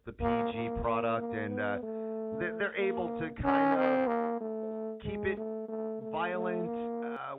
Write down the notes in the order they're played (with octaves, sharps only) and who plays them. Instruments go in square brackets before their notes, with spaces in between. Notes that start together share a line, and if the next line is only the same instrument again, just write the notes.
[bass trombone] A#3
A#3
A#3
A#3
B3
A3
A#3
C#4
C4
A#3
A3
G#3
A3
A3
A3
A3
A#3